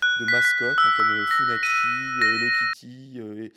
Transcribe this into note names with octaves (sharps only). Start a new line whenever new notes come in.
F#6
B6
B6
E6
E6
A#6
D#7
A#6